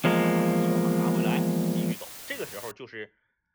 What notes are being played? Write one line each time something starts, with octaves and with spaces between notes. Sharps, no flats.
E2 F3 G#3 A#3